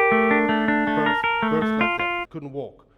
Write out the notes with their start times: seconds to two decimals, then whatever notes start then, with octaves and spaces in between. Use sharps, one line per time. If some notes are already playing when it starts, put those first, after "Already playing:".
Already playing: G4 A#4
0.12 A3
0.31 D4
0.49 A3
0.68 D4
0.87 A3 A5
1.06 A#4
1.24 A#4
1.42 A3
1.62 A3
1.81 F4
1.99 F4